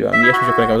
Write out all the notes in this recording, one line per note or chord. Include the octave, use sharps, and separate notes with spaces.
E5
E4
F#4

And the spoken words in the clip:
valami ilyesmi, és akkor nekem